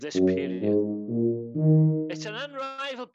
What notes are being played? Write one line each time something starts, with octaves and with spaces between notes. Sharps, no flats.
F#2
G#2
A#2
D#3